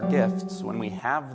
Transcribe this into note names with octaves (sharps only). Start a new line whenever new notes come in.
F#3 G3 D5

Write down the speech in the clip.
gifts when we have